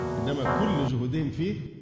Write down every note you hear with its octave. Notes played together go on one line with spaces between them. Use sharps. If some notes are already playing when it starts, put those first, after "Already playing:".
Already playing: E2 B2 F#3 A#3 F#4
E2 B2 F#3 A#3 C4